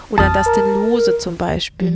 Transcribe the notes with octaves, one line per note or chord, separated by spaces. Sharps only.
A1 F2 A5 D#6 F6
A#4